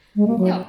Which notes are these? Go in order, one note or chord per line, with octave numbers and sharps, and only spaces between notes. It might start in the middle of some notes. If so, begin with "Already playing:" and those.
G#3
A#3
F#3